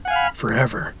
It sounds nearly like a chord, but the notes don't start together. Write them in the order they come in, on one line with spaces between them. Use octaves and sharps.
F#5 G#5 F5 F6 B5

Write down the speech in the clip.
forever.